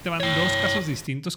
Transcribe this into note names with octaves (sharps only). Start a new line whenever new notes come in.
C#5 G5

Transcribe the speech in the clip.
te van dos casos distintos